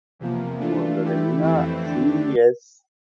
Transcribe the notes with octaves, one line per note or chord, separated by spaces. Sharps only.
E2 C3 F3 A#3
E3 A3 D4 F4
E3 A3 E4 G4
F2 E3 A3 C4 E4
D3 A3 D4 G4